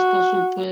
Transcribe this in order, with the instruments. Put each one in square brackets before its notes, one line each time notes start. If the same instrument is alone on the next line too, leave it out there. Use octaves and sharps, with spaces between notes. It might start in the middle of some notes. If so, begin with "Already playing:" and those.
Already playing: [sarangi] F#4